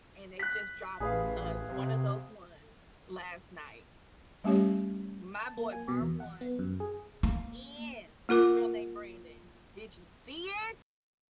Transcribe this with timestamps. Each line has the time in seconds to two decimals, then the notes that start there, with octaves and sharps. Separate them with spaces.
0.39 F#6 B6
1.00 A1 G#4 B4 F5
1.69 C3
4.44 G3 A3 C#4 G4 C#5
5.39 A5
5.57 A#3
5.73 G#5
5.88 B2
6.01 E2
6.20 F#5
6.41 B3
6.59 F#2
6.80 G#4
7.23 A#3
8.29 A#3 F4 A#4 D6